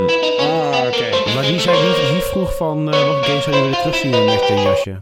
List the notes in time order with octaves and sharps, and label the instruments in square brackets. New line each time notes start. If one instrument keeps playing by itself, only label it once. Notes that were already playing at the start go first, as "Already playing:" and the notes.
Already playing: [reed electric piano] B4
[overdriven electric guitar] E4
D#4
C#4
B3
A#3
[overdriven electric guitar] A3 [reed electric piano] C5
[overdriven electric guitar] G#3
G#3
A3
[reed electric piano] C5
[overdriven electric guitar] A#3 [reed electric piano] C#5
[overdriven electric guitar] B3 [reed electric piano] C#5
[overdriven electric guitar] A#3
[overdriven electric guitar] E4 [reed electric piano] C5
[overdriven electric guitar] F4
E4
[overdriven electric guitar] D#4 [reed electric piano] B4
[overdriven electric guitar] G4
G4
G#4
[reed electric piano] C#5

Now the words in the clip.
Ah, oké. Maar die, zei, die, die vroeg van eh, welke games zouden jullie terugzien in een next gen jasje.